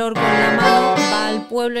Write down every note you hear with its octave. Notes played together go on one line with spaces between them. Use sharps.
F#2 A#2 C#3
F#3 A4 C5
B3 D4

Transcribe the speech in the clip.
orco en la mano, va al pueblo